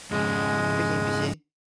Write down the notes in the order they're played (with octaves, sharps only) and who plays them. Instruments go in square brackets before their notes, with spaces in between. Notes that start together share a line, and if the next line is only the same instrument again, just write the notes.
[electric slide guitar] F2 G#2 C#3 [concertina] G#3